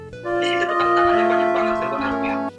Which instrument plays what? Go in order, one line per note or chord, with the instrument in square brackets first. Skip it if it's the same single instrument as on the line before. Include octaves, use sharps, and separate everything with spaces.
[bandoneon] F4 D5
F4 D#5
A3 E5
A3
C#4